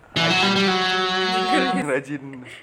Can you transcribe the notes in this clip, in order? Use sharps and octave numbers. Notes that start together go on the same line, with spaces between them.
E3
F#3
G3
G3
F#3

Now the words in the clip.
rajin. Rajin.